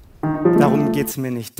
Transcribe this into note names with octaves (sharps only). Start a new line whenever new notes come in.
D#3
D#4
F3
A3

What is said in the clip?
Darum geht es mir nicht.